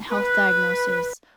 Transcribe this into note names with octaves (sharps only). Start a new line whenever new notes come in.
B4